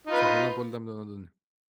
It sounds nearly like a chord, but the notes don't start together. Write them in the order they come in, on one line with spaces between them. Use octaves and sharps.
D#4 F4 B4